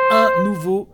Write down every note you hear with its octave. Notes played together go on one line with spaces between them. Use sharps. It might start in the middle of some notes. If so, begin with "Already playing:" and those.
Already playing: C5